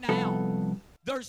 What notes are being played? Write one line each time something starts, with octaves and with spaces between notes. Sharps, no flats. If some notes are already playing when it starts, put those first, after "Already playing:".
C2 F2 B3 A4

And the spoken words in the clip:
now there's